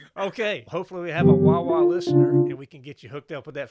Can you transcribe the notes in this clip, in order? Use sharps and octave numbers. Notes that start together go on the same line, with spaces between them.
G2 D3 E3 F#3 B3 G4
F4
C#3 D4 F4